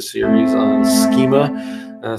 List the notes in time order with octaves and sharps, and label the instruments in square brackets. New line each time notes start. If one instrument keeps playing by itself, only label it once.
[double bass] A3 C4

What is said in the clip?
series on schema. Uh,